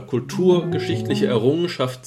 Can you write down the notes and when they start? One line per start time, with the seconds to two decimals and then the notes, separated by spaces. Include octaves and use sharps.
0.13 C#3
0.32 G3
0.52 E3 E4
0.62 F4
0.72 A2 F#4
0.91 A2
1.10 G#3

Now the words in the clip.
kulturgeschichtliche Errungenschaft